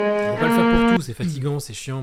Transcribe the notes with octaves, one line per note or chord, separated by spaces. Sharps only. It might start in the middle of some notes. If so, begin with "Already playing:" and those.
Already playing: G#3
A#3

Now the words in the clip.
On peut pas le faire pour tout, c'est fatigant, c'est chiant.